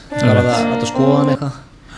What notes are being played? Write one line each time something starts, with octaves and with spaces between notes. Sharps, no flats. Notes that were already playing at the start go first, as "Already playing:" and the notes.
D4
A#3
C4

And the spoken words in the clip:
Það er að, að, skoða hann eitthvað.